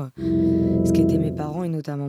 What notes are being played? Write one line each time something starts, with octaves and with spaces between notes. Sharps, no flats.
C2 F2 B2 E4